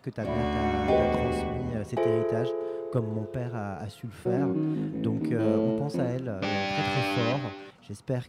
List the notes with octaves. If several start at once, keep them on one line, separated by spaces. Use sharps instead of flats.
D2 C#4 F#4 D5 E5 B5
E1 G4 B4 C5 D#5
F4 G#4 A4 C5 E5 G#5
F#3
F#2
D#3
G#1
A1
D#2
A2
F2
D4 G4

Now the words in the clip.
que ta mère t'a transmis cet héritage, comme mon père a, a su le faire. Donc, euh, on pense à elle euh, très très fort. J'espère